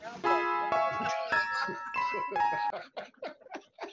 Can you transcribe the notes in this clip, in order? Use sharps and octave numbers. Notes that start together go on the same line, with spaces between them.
F4 G#4 G#5 B5 E6
E5 F5 G#5 C#6
A#5 E6 G#6 A6
B5 C6 E7
G#5 A#5